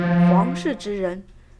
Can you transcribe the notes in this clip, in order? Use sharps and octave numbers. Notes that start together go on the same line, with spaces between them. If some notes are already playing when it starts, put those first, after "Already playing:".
Already playing: F3